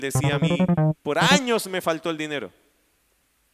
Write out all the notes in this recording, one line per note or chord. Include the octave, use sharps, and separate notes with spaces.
C3
C#3
D3
E3
F3
F#3
F3
D#3
E3
F#3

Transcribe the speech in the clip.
decía a mí, por años me faltó el dinero.